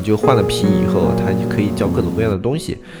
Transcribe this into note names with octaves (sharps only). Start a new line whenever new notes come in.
A#2 G#4
F#3
A#2
F#3
F2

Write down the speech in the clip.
就换了皮以后，它可以教各种各样的东西。